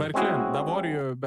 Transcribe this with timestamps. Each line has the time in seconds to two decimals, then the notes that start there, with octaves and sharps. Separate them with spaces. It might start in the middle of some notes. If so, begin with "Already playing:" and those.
0.14 G#3 C4 C#4 E4 F#4 G#4